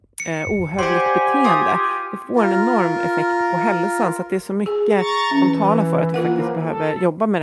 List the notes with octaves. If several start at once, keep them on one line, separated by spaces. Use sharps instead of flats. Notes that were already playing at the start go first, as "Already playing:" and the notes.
C#7
G4 C5 D5 F#5 G#5 C6
F4 D#6
F4 A#4
G#4
A#5 C#6 A6
E3 C#4
E3 F3 A#3 F4 A#4 F#5
A4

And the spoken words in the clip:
eh, ohövligt beteende, det får en enorm effekt på hälsan. Så att det är så mycket som talar för att vi faktiskt behöver jobba med